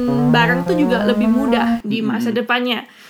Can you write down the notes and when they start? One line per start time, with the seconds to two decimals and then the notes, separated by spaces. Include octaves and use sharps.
0.08 C#3
0.18 D3
0.29 D#3
0.40 E3
0.50 F3
0.66 F3
0.83 F#3
0.99 G#3
1.24 A3
1.48 A#3